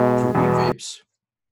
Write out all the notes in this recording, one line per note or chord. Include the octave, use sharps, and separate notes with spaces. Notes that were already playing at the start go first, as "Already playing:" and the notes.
Already playing: B2 G#3
E2 B2